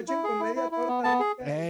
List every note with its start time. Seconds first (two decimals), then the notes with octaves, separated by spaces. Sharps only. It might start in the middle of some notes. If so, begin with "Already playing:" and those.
0.08 E4
0.24 G#4
0.40 E4
0.56 E4
0.72 E4
0.88 B3
1.04 B3 A5
1.20 G#4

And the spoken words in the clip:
Se con media torta rica.